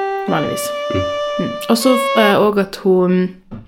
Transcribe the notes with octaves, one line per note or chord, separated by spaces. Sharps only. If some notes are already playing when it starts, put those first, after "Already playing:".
Already playing: G4
D5
C#5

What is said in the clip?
vanligvis. Mm. Og så òg at hun